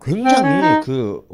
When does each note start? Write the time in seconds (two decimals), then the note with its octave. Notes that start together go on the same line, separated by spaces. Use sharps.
0.25 C4
0.43 C#4
0.61 D#4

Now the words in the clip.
굉장히 그